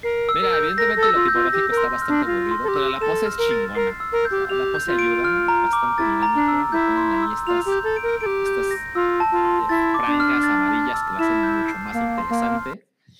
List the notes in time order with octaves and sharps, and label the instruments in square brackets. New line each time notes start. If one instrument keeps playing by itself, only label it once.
[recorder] A#4 [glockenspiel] C7
[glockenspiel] E6
[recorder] A#4
[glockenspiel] G6
[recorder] A#4 [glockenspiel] A#6
[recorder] A4
[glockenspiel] E6
[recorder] F4
[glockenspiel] G6
[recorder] F4
[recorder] G4 [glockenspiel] A#6
[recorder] A#4
[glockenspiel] C6
F6
[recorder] D4
[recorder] F4 [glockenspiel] A#6
[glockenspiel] C6
[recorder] A4
G4
[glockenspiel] E6
[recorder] A4 [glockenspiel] E7
[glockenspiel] F6
[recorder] A#4
[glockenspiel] A6
[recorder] A#4 [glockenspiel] C7
[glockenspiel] E6
[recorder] A#4
[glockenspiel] G6
[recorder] G4
[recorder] G4 [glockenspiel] F7
[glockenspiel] G6
[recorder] F4
[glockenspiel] D7
F6
A#5
D6
[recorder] E4 [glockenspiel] A6
[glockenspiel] A#5
[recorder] D4
[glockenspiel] E6
[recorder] E4 [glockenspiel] G6
[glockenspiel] C6
E6
[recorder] F4 [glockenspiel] F7
[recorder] G4
[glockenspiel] G6
[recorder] A4
[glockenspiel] D7
[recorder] A#4
[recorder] A4 [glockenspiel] D7
[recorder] G4
[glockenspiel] G6
A#6
[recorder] F4 [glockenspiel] E6
[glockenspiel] A5
[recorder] F4
[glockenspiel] C6
[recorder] E4 [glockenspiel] A6
[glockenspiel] D6
[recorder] D4
[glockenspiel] F6
A6
A5
E6
[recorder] E4 [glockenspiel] E7
[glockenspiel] G6
C7
[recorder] A#3 [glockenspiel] C7
[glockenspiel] C6
[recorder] A#3
[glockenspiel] F6